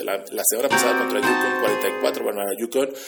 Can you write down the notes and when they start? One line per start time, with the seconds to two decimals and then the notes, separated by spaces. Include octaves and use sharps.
0.70 C4 F#4 G4 A#4 D5 D6
1.23 D#4 F#4 C5 G5 A5
1.68 G#4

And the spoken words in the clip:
La, la semana pasada contra Yukon, 44, bueno, Yukon,